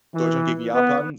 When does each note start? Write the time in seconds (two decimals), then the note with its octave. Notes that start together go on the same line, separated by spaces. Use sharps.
0.13 E3
0.74 B3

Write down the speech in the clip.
Deutschland gegen Japan.